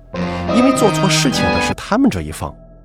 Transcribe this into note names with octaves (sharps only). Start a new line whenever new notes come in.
F2 F4 C5
C4 E4 D#5 E5 D#6
D#3 G6
D2 G3 B3 G#5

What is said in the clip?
因为做错事情的是他们这一方，